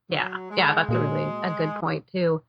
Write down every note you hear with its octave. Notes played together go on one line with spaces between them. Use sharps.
F#3
G#3
A#2 G#3 A#3 F#4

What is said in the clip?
Yeah. Yeah, that's a really a good point too.